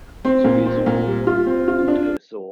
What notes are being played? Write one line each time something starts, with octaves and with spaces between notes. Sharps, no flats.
C4
A#2
C4
A#2
G3
F4
C4
F4
D4